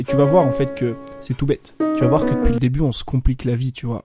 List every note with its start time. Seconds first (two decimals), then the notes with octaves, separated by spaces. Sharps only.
0.08 C#4
0.24 C#4
0.39 C#4
1.80 D#4
2.01 C#4
2.22 B3
2.42 A#3